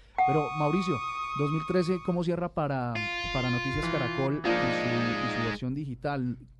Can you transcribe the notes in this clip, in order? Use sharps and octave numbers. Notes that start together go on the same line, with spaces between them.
F#5 C#6 D#6
F4
E3
F3 G#3 A#3 D4 D#4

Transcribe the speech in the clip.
Pero, Mauricio, 2013, ¿cómo cierra para, para Noticias Caracol y su, y su versión digital?